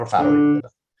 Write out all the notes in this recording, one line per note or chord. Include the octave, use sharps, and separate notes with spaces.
D3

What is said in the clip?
رو فراری می‌دادن.